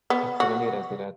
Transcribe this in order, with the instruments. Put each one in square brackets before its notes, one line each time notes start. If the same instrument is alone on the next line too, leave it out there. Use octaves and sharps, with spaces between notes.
[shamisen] B3
F#4